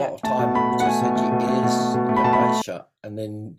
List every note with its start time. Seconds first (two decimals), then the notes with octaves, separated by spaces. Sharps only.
0.23 A3 A5
0.39 B2
0.55 A3 B5
0.71 B2
0.80 F#5
0.85 A3 G#5
1.01 B2
1.16 A3
1.32 B2
1.47 A3
1.63 B2
1.79 A3
1.94 B2
2.09 A3
2.16 B5
2.24 B2 A5
2.33 B5
2.39 A3